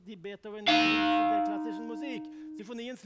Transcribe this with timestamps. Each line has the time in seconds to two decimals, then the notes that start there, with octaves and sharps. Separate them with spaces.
0.68 D#4 F5